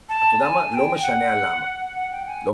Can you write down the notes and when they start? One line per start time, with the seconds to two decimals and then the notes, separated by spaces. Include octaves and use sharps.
0.09 A5
0.40 G#5
0.71 G#5
0.75 G5
1.02 F#5
1.96 F#5
2.12 G5
2.27 G#5